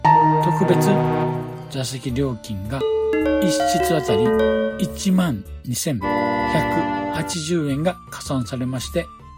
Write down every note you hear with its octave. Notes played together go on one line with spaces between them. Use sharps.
D#3 A5 A#5
B2
A4
D#4
C#5
F5
F#4
A4
A3
C#5
G2 A#2 D4 B5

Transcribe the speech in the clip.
特別座席料金が 1室あたり 12,180円が加算されまして、